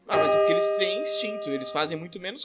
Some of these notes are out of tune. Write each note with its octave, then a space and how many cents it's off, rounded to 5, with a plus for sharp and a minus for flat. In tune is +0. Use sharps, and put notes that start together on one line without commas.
G4 +35 D#5 +0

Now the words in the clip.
Ah, mas é porque eles têm instinto, eles fazem muito menos